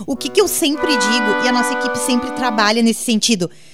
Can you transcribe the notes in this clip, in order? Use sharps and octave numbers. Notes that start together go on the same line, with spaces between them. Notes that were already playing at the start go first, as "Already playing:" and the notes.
B2
B3 D4 B4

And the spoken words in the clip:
O que, que eu sempre digo, e a nossa equipe sempre trabalha nesse sentido.